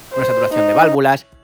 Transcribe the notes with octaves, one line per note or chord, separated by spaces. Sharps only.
C5
D#4